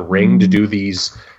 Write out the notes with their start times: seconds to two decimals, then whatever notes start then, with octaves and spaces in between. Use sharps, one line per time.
0.10 F#3